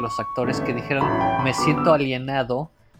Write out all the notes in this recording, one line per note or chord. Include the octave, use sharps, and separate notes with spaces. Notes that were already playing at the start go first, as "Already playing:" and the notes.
Already playing: C#6
A1 G2 D3 A3 C#4
A1 A2 F#3 C#4 B5
G5
B5
D2 D3 F#3 B3 D6
E6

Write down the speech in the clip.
los actores que dijeron me siento alienado